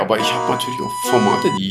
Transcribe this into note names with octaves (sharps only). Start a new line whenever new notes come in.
A#3 D#4 F#4 B5
B3 F#4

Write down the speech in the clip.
aber ich habe natürlich auch Formate, die